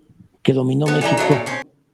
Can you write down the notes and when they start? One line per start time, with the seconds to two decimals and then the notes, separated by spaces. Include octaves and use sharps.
0.86 B3 A4
1.01 E3 G3 D5 A#5
1.17 F#3 A#3 D#4 A4
1.32 A#2
1.46 C4 C#4